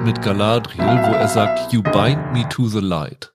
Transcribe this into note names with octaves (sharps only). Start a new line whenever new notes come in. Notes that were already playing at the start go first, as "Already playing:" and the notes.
Already playing: A#1 A#2 F#3 A#3
C2 B2 F#3 E5
F5
E5
F5
E5
F5
E5
F5
E5
F1 D#2 D3 D#5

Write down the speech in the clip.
mit Galadriel, wo er sagt, you bind me to the light.